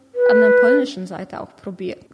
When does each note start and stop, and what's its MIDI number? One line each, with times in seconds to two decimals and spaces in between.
0.15 0.77 71